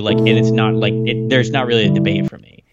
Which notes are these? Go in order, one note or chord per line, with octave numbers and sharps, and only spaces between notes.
B2 A3 E4 A4
D3 G3 E4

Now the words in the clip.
Like, and it's not like it. There's not really a debate for me.